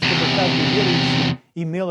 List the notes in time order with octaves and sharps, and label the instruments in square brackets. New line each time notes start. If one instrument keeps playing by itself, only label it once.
[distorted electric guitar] E2 C3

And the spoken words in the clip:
чтобы каждый верующий имел